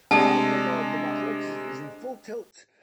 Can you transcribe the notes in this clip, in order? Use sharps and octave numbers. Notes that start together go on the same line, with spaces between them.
C3 G#3 A3 D4 D#5 A5